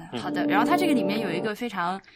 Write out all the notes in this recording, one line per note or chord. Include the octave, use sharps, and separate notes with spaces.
D2 C#3 G3 A#3 D4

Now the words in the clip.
嗯，好的。然后它这个里面有一个非常